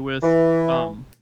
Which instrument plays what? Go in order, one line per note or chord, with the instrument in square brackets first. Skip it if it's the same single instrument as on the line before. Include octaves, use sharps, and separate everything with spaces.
[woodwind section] E3